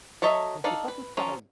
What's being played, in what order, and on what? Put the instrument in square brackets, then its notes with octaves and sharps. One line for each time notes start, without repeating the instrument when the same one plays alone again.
[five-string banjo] F#3 A4 C#5 D#5 E5
D4 D#4 A4 D5 F5
B4
F3 F#3 C#4